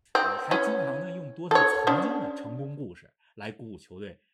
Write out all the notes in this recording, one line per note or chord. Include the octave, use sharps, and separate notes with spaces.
C4
E3 C#4
A4 C#5
C#4 D4